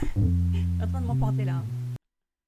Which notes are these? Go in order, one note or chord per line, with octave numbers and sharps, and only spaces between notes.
G2
F2
C3
A2
B2